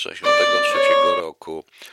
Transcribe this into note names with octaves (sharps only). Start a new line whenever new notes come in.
D5
C#5